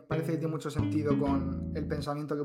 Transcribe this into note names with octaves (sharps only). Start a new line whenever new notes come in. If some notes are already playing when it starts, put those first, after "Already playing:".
C#3 E3
G#2 D4
C3 G#3 C#4
A1 E2 F#3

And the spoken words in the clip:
parece que tiene mucho sentido con el pensamiento que